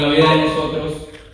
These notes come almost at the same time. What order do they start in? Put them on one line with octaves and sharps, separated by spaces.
C#6 A#5 C5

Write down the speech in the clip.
la vida de nosotros,